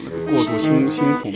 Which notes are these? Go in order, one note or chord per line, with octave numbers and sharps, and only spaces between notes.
E2
D#4
A3
D#3
G#2
B3